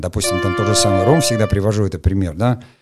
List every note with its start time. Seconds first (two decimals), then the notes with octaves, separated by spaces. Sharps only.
0.24 F4 D5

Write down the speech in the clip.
Допустим, там тот же самый Ром, всегда привожу это пример, да,